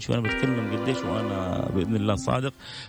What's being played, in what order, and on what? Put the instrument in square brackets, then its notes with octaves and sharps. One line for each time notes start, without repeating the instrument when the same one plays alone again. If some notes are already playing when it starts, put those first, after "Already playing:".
[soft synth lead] C4 [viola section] F4 B4 D5 [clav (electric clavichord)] G4 A#4